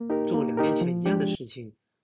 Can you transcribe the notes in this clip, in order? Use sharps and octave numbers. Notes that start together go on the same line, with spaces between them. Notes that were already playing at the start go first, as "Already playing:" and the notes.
Already playing: A#3
D#4 G4 A#4
A#3
D#4 G4 A#4
F3
G#3 D4 G4